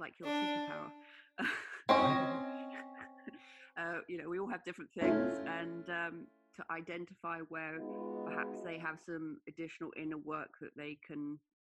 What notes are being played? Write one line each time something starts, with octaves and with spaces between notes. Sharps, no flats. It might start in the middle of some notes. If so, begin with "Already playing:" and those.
D4
C4 C#4 D#5
A3 C#4 E4 F4
G#3 B3 D#4 F4 F#4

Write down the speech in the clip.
like your superpower. Whatever. uh, you know, we all have different things, and um, to identify where perhaps they have some additional inner work that they can